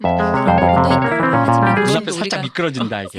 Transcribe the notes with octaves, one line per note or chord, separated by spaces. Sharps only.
F2 E5
G#3
C3 C#5
F2 C5
F2 C#5
F5
C3
C3 C#5
A#3 C#5
E4
E3 C4
A#2 C#4
A#2
G3 G4
G#4